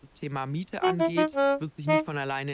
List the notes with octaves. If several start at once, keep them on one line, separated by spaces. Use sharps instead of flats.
F#4
E4
D#4
C#4
D#4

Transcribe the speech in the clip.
das Thema Miete angeht, wird sich nicht von alleine